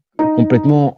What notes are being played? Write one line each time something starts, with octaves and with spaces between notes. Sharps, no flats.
D#4